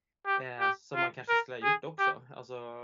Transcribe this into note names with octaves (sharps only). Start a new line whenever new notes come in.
G4
G4
F4
A#4
G#4
G4